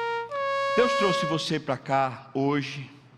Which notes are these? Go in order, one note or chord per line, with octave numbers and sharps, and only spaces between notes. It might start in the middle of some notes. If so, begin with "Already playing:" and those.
Already playing: A#4
C#5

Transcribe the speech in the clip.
Deus trouxe você para cá hoje